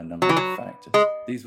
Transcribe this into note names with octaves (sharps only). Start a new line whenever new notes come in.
F#3
E3
F#3
G#3